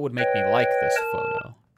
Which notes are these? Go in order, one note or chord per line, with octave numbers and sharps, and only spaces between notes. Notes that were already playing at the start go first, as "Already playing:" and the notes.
B4 C#5 D#5 G5
A#4 A5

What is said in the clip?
would make me like this photo.